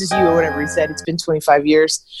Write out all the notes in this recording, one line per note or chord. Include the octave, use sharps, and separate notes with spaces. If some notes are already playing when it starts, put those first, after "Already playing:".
F2 D#5 G5 G#5 G#6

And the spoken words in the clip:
is you," or whatever he said. It's been 25 years,